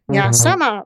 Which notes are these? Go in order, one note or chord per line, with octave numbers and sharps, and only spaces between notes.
C#3
A#2
A#2